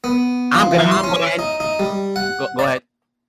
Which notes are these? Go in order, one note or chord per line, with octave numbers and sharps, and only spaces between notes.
B3
F3
E3
C6
C#4
D#4
D#4
G3
F#5
D5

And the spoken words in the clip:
I'm gonna I'm gonna end go, go ahead.